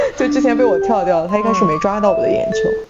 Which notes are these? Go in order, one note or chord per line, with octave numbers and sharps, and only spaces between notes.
D4
G4
G5
C6
C#6
D6
E5
A4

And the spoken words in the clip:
就之前被我跳掉了，他应该是没抓到我的眼球。